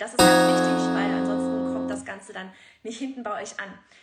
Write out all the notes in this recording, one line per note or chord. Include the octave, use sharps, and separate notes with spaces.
F2 D#4 F#4 G#5 A#5